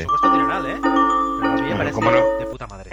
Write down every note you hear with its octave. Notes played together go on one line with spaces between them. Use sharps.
D6
C#4 E4 A4 C5 D6
C#4 E4 A4 C5 D#6
D6
D#6
C#4 E4 A4 C5
E4 A4 C#5 D#6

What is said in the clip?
eso cuesta un dineral, ¿eh? Pero a mí me Bueno, parece de puta madre.